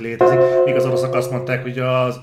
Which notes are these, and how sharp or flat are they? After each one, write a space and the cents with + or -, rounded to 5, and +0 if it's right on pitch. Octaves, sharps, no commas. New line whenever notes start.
F#4 -35 C5 +0 E5 -20